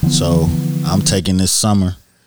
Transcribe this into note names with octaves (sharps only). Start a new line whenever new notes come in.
D3 E3 F3 B3